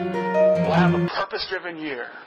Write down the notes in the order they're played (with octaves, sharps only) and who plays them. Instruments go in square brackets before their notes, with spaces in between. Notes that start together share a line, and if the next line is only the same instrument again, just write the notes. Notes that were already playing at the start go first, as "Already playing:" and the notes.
Already playing: [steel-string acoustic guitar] F#3 [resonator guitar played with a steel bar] F4
[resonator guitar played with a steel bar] A#4
D#5
[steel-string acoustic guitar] F3 [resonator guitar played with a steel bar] A#3
[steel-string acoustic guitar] F#3
[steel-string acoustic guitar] F3 [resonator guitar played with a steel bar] F4
[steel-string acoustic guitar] F#3